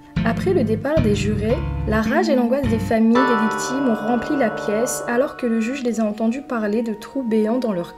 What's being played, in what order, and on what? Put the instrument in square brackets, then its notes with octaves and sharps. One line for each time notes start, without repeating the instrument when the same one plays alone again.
[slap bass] G#1 F3 A3
F#1 C2 G#2 D#3
G#1 C#2 E3
A3 A#3
B1 G2 F3
[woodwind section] D#2 D3 [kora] G4 A4 [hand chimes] B5 [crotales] C#6 E6 F#6